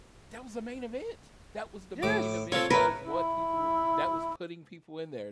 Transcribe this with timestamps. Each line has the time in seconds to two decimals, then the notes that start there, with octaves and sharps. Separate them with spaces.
2.02 A2 D6
2.52 C4 F4 A4 C#5
2.70 A2 A3 A#4 B4
3.08 E4